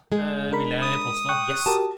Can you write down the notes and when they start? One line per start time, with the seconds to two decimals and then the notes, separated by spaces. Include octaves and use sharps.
0.12 G#3 G#4
0.52 D4 A#4 B5
0.82 D#6
1.29 G5 C#6 F#6
1.66 F#4 G4 A#4 A5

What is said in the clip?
eh, vil jeg påstå. Yes.